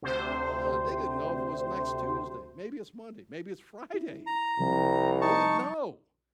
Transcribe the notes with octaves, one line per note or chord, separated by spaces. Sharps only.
D2 C3 C5
E4
A#5
C2 C3 F3 G3
D#4 A5 C#6